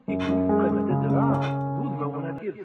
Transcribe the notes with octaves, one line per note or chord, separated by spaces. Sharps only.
F#2
F#2
G#3
G#3
C#3
C#3
C#4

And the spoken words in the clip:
يقوفقا ددغا ذو الموناتير